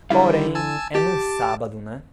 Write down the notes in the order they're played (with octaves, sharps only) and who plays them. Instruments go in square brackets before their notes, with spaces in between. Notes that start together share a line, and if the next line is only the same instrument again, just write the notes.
[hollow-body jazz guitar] D3 E4 F5 [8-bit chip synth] G3
[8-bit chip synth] G#5 A5 E6
[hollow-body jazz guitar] G4 [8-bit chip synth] A5 D6